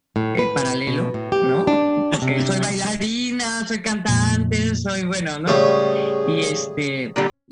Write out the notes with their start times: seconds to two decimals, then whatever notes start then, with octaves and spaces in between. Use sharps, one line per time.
0.16 A2
0.39 B4
0.87 B2
1.14 A2
1.32 G4
1.67 D4
2.22 C3
4.08 F1 F2 A#2
5.47 C#2 A2 G3 C#4 G#4
7.16 A#2 D3 G3 D5